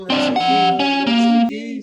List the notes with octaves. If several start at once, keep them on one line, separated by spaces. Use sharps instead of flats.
C4 D4
F3 F#5
C#4
A#3